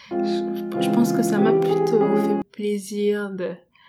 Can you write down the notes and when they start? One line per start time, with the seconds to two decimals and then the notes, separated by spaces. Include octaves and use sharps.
0.11 F3 G#3 C4 F4
0.74 C#3 E3 G#3 C4 F4
1.06 F4
1.37 E3 G3 C4 G4
1.69 G#4
2.01 F3 G#3 C#4 G#4